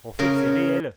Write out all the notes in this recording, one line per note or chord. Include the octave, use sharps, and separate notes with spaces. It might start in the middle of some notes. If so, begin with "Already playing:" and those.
C#3 A#4